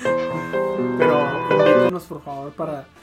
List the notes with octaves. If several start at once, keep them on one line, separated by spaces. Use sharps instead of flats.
E2 C5
E2
G3 C5
B2
E2 B4
E2
G3 B4
D5
C5
B2